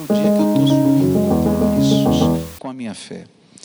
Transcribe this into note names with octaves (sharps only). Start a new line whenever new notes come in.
G#3
G#3
D#4
C#3
D#4
C#3
F#2
G#3
E2
G#3
G#3
C#3
G#3
E2
E2